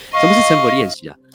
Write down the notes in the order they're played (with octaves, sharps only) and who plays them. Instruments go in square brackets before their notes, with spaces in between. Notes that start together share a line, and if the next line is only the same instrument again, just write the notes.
[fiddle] D#5 F5 [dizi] C#6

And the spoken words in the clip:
什么是臣服的练习啊？